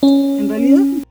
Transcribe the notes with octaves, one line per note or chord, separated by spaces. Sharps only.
C#4